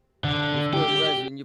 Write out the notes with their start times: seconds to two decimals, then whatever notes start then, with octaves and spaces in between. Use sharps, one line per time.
0.24 D3
0.73 G4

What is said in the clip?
ни в коем разе не